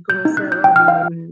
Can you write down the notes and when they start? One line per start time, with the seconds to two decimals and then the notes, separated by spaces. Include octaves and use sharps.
0.10 G6
0.25 D#4
0.37 F#6
0.52 G6
0.64 G5
0.76 F6
0.88 F5